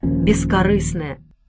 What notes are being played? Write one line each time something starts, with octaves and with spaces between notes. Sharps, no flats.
D#1 D#2 F3 C#4